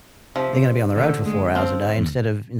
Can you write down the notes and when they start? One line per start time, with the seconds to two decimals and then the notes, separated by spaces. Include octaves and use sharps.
0.36 C3 F3
0.95 D3
1.25 G#3
1.55 F3 C4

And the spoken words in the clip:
they're going to be on the road for four hours a day instead of in